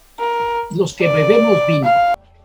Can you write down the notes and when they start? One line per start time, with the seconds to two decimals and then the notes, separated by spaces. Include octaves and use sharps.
0.19 A#4
1.02 D5
1.84 F5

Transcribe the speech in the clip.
los que bebemos vino,